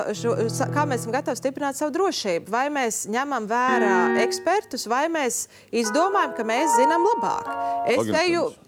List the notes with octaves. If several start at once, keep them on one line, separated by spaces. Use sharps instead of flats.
B2 E3
A#3 F#4 G5
G#4 B4
E4
A4 D5 A#5
A#4
C#4 C#5 F5